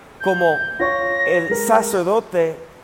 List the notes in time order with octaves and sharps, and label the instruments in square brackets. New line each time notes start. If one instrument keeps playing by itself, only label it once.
[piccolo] G6
[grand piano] F4 C#5 C#6 [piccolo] A#6
[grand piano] G#3 A#4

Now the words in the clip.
como el sacerdote